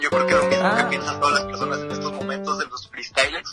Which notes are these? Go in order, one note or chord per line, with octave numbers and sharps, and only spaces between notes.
F#3 C5
C5
F#3
C#5
D3 D5
G2
G3 D5
D3
G3
G3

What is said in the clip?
Yo creo que lo mismo Ah. que piensan todas las personas en estos momentos de los freestylers.